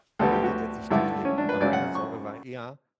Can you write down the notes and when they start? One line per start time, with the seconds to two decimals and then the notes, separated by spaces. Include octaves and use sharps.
0.19 D2 D3 G3 B3 A4
0.32 G4
0.43 F#4
0.91 G2 D3 A3 E4
1.25 C#4
1.38 D4
1.49 B4
1.60 F#2 C#3 F#3 D5
1.73 F#5
1.95 C#6